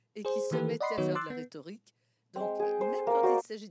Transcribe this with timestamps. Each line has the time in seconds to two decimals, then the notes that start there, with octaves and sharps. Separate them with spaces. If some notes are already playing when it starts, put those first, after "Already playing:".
0.25 G#4 C5
0.51 D#3 E3 A#3 G4 A4 B4
0.80 D5 D#5 F#5 B5 C6 C7
0.98 D#3 F#3 B3 D#4 F#4 C#5
1.15 C6 D6 E6 F#6 A6
1.30 B3
2.36 G#3 C4
2.59 G#4 G5
2.81 C5
3.07 A#3 A#4
3.23 F#4 C5 D5